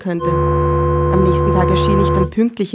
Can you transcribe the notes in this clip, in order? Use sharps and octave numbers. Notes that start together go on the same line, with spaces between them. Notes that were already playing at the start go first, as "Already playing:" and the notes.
D#2 D3 F4 B4 C6